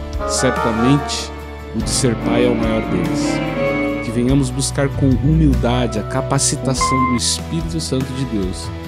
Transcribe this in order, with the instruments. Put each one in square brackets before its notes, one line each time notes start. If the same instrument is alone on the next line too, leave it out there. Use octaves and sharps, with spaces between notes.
[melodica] G#3 C#4
G#4 D5 F#5
A4 A#4 D#5 D6
A#3 F#4 D6
[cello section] C3 D#3 F3 A3 C4
G3 B3 C#4 D4 F#4
E3 G3 C#4 D#4 F4
D2 A#2 C#3 E3 C#4 D4
D#3 C4 C#4 D#4 E4
D3 B3 G#4 C#5
[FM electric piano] G1
B1
E5
B3
C6